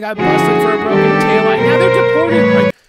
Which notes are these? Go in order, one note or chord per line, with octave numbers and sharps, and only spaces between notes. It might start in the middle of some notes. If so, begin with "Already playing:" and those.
D3 F3 A#3 C#4 E4 F#4 G#4
D#3 G3 B3 D4 G4 A4
B2 F#3 A#3 A#4 C5
A2 E3 G3 B4 C#5